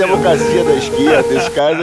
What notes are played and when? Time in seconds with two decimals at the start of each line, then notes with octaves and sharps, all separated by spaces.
0.13 D#2 D3 G#4
0.40 A#4
0.66 G#4
0.92 A#4
1.19 A#4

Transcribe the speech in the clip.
democracia da esquerda, desse caso